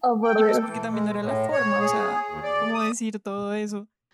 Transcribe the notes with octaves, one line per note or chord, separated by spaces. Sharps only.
G5
A4
E3
G#3
A2
C#5
G#4
D#2
D5
D#6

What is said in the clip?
Oh, por Y pues Dios. porque también no era la forma, o sea, cómo decir todo eso.